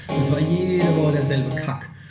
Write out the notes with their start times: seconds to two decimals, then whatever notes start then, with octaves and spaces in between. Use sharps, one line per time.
0.09 F#2 D#3 G#3 C4
0.80 F#2 D#3 G#3 C4
1.51 D#3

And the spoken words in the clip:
Es war jede Woche derselbe Kack.